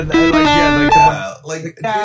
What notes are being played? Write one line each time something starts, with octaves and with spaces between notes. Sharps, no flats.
E4
D#4
D4
A5